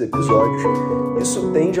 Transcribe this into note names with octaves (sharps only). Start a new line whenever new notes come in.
C#3 D6
C#6
C#3 B5
B3 B5
B3
B3
F#3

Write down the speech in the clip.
episódios, isso tende